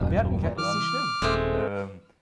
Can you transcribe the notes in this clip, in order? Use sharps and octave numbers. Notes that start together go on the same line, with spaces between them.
D#1 F#2
A#2
E3 D6 F6
D#1 G#3 A3 C4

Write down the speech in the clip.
allem Wir hatten kein- ist nicht schlimm. Ähm,